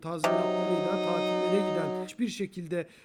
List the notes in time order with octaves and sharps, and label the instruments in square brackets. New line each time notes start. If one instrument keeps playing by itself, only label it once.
[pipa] C3 [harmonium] F#3 [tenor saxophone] D#4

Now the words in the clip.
tazminatlarıyla tatillere giden hiçbir şekilde